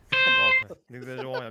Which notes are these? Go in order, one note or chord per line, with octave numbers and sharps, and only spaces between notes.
C5